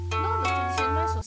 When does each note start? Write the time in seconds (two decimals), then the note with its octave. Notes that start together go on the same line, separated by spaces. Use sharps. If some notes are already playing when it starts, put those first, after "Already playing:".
Already playing: F2
0.11 A3
0.45 C#4 F#4
0.77 E2 A3